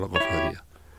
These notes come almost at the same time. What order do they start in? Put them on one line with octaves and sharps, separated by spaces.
C#5 E4 G4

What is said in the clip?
la cofradía.